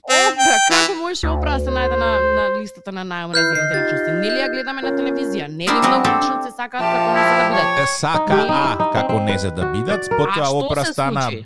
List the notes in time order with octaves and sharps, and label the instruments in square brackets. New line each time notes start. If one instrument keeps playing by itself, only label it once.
[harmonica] C4
G5
E3
[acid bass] D2
[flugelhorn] C5
[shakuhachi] E4 [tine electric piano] B4 [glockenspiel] F6 G6 C7
[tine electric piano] D3 [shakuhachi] D#5 [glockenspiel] C7
[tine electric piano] D#4 F4 G4 [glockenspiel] A6
[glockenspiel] G6
[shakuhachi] C#4 [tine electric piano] F4 A#4 C#5
[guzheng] D4 E4 G4 A#4 C5 D#5
F#3 G#3 B3 C4 F#4
C4 G4 A4 C5
D4
[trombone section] A#1 F3 [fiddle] G4 A5 [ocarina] E5
[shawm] E4
C#5
[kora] D#4
G4
D#4
E4
D#4
C4
C4
B4
F#4
D5
A#4